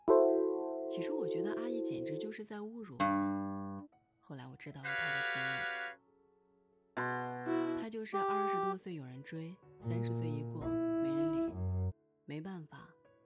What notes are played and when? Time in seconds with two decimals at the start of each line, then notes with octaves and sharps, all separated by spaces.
0.08 E4 F#4 A4 C5
3.00 G2
4.86 F#4 G4 B4 C#5 F5
6.97 B2 C6
7.47 E4 F#4
8.13 G4
9.81 A#2
10.62 E4
11.52 F#2